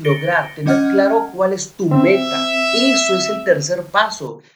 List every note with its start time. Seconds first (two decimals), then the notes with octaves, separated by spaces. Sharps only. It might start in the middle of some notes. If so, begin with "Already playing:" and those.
0.05 A6 A#6 C#7 D7 G7
0.66 G3 C#4 D#5 F#5 F6 G#6
1.91 C4 E5